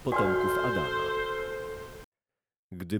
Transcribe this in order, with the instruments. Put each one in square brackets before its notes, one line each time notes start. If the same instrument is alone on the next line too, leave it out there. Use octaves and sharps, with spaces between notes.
[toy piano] F#4 D5 [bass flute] A4 [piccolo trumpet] C5 [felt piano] G#5 C6 F6